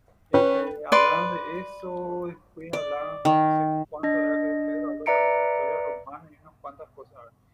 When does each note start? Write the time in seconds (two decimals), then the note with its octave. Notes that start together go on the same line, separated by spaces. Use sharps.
0.34 C#4 B4 G5
0.92 B4 D5 C6
2.73 D5
3.25 D#3
4.03 D4 D#5 A#6
5.06 B4 D5 E5 A#5 C#7 D7